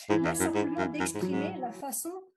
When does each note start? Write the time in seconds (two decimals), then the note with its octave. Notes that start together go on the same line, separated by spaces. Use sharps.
0.09 G#2 E3
0.25 E2
0.40 F#2
0.54 G#2
0.78 F#2
1.00 F#2
1.14 G#2
1.22 F#3
1.30 G#2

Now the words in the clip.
mais simplement d'exprimer la façon